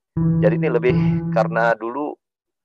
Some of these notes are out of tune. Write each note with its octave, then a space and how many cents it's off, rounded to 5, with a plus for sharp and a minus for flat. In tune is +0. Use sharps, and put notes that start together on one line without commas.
E3 -10
E3 +20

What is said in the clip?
Jadi ini lebih karena dulu